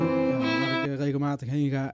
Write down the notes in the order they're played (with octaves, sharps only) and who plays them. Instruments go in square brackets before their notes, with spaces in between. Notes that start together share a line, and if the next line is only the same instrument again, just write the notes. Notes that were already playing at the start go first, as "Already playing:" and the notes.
Already playing: [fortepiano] E3 [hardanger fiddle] C4
[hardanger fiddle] E4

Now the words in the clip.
ja, waar ik regelmatig heen ga.